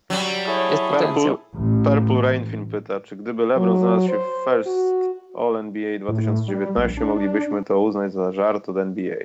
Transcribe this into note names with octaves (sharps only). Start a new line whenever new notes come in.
F#3 G3
E4 G#4 A4 C#5
A1
F#3
C5
F#4
A2
G3
A#1
D4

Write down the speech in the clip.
Jest potencjał. Purple, Purple Rainfin pyta, czy gdyby LeBron znalazł się w First All NBA 2019, moglibyśmy to uznać za żart od NBA.